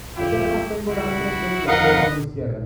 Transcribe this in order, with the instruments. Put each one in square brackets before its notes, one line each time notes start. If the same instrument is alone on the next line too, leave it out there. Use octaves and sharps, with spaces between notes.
[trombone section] F2 F4 [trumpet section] E4 G4
[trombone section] C#2 G3 [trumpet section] E4 F#4
[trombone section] F2 [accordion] A#4 F5 F#5 [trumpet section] B4 D#5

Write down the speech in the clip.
Aquí además tengo datos de bloqueo de rama izquierda.